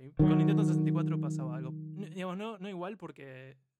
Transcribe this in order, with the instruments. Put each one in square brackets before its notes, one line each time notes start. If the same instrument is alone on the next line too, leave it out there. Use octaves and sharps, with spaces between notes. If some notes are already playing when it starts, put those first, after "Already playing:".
[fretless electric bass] D#3 F#3